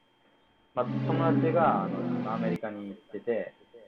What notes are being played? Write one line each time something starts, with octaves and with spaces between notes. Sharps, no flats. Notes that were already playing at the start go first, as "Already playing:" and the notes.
C3 G#3 A3 C#4 D4 G4
F3 B3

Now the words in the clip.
まあ、友達が、あの、今アメリカに行ってて、